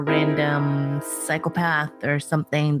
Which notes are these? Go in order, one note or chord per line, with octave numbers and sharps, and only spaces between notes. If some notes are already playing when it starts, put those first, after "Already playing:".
C4 D#4 E4 G#4 A#4